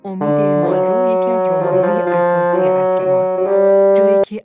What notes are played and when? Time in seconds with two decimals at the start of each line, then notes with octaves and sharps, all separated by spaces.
0.21 D3
0.63 F3
0.67 F#3
1.61 F3
1.72 F#3
1.83 F3
2.07 F3
2.53 F#3
2.99 F#3
3.37 F#3
3.46 G3